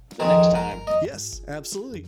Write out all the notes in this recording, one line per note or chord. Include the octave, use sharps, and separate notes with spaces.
F2 D#3 G#3 A#4
A#4
D#5